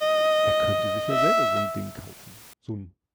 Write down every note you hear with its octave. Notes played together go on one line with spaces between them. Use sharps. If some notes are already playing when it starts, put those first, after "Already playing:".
Already playing: D#5
E5